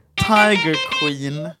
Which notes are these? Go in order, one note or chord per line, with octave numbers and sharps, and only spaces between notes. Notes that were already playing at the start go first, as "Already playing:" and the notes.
G4
G4
A#4
C5
C5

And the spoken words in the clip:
Tiger Queen.